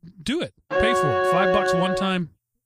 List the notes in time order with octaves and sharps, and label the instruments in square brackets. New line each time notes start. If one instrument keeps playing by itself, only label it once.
[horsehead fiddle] F#4 C#5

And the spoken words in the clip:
do it. Pay for it. Five bucks one time.